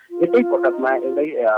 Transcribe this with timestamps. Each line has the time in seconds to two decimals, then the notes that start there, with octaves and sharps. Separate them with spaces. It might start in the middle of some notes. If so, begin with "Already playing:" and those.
0.09 F4
0.26 F4
0.40 F4
0.56 F4
0.71 D#4
0.87 F4
1.02 F4